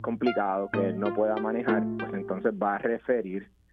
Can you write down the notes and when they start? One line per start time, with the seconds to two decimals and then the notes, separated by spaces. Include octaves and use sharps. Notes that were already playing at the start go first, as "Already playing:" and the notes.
Already playing: A2
0.26 F5
0.73 A2 A3 D#5
1.05 F4
1.37 G4
1.68 A2 A3 F4
1.99 G4